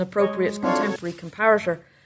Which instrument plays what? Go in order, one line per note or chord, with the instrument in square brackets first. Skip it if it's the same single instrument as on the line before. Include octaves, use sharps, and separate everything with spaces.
[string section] G#3 [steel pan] C#5 D#5
[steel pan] C4 D#4 F5 [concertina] D4 F4 [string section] F#4 A4 C#5